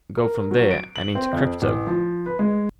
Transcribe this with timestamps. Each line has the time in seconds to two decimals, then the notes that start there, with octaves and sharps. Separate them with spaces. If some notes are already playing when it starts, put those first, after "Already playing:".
0.17 A#4
0.51 F#3
0.71 D7
0.96 F#7
1.15 C4
1.33 F2
1.62 A1
1.87 F3
2.26 B4
2.39 G#3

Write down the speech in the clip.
go from there and into crypto?